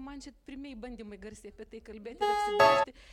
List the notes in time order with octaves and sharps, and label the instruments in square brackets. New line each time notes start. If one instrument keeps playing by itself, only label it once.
[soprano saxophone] G#4
[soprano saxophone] C#5 [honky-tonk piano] E5 A5 D#6